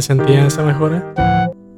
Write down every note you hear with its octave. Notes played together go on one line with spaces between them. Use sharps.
D#3 G4
A1 D2 E3 F3 F#5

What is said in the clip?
sentía esa mejora,